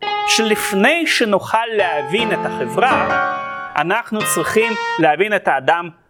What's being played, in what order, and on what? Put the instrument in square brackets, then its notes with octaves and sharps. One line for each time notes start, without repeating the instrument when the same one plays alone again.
[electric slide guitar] G#4 G#5
[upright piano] A4 G#5
F3 A3
F1 D3 C#5 D#5 D6 D#7
C#5 F#5 G5 C#6 F6 G6
[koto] C5 D#5 F5 [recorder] C6
[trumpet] A#4 [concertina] A#5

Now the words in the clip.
שלפני שנוכל להבין את החברה, אנחנו צריכים להבין את האדם